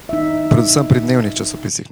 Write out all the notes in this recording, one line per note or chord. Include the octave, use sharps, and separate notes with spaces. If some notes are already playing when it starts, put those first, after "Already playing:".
D#4 E5